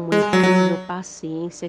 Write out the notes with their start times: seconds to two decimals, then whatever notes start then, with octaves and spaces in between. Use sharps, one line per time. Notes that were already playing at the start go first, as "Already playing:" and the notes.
0.12 G#3
0.23 G#3
0.33 F#3
0.43 F#3